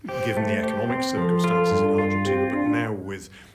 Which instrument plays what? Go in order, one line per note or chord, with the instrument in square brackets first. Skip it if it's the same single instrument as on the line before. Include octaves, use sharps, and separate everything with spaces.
[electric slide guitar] G4 [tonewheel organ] C5
[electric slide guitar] A3
G4
C4
[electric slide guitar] F3 [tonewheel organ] A4
[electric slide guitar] F4 [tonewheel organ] A4
[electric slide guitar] G2
F4
[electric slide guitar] C4 [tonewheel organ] G4
[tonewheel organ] D4 [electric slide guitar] F4